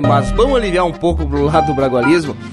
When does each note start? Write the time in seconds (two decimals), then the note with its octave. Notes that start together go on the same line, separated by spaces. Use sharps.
0.04 A#2 G3 D#5
0.27 E1
1.10 D2
1.54 G5
2.02 B5 F6 D7